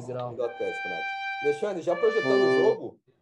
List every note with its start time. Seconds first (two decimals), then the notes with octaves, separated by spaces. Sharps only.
0.44 G5
1.91 D5
2.24 C3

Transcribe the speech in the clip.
do Atlético, Nath. Alexandre, já projetando o jogo,